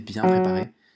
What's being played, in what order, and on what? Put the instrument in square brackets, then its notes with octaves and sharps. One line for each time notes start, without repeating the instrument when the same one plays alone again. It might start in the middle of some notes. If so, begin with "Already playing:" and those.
[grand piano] F#3